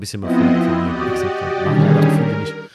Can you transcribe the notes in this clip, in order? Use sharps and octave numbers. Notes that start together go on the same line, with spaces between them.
F3 B3 C4 E4 D#5
F#4 G4 D5 D#5
D3 D#3 G3 C#4 G4 G#4
A#4